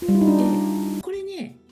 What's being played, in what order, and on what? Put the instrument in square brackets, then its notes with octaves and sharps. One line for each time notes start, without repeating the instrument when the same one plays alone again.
[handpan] F4
G3
E4
D#4
D4